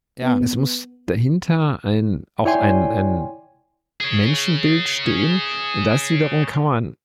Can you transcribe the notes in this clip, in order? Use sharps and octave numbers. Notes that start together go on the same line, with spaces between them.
B3
E4 C#5 D5 G5 G#5 C6
G#4 C#5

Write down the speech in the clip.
ja, es muss dahinter ein, auch ein, ein Menschenbild stehen. Und das wiederum kann man